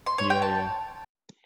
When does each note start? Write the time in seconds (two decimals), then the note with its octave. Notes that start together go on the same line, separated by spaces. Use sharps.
0.06 C6
0.18 C#5
0.30 G5
0.42 A5